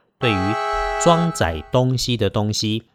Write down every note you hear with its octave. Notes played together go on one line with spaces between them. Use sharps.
G#4 E5 G5 C#6 E6 F#6